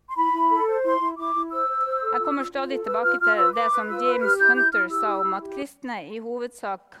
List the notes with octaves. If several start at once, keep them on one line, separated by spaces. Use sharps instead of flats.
C6
E4 B5
E4
A4
C5
E4 C6
E4
E4 D6
E4
C5 E6
C5
C5
A4
F4
F4
F4
A4
B4 E6
F4 F6
F4 F6
B4 E6
B4 D6
B4
F4 E6
B4
G4 F6
E4 G6
E4 G6
E4 F6
G4 E6
E4
E4
G4